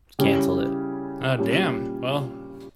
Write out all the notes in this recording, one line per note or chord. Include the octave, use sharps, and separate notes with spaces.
C#3 G3 C#4 E4 G4
A#2 G3 C#4 G4